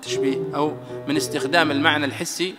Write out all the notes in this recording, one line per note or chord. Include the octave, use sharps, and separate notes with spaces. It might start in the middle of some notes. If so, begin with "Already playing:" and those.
B2
F#4
C#3 G4
E3
D3
C#3
B2
B2
B2 G4
A4
G4
C#4
A2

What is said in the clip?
تشبيه أو من استخدام المعنى الحسي